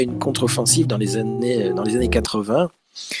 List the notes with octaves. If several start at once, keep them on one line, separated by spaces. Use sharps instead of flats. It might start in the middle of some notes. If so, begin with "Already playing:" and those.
A2 F3 D#4
C3
B2 B3
G4
F4 F#4 G#4
D2 F3 A3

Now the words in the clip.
une contre-offensive dans, les années, dans les années 80